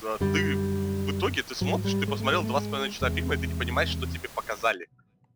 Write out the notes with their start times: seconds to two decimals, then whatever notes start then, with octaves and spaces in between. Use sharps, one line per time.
0.20 F#2 D3 G3
1.61 G#2 F#3
1.84 G3
2.08 G#3
2.20 A3
2.32 G#3
2.43 A3
2.56 G#3
3.01 E2 C3 G#3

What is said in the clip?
А ты в итоге ты смотришь, ты посмотрел два с половиной часа фильма, и ты не понимаешь, что тебе показали.